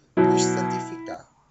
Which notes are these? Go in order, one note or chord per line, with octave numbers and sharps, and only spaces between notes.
B2 F#3 E4